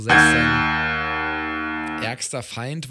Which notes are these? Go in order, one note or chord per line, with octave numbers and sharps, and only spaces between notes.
D#2 F#5 G6 G#6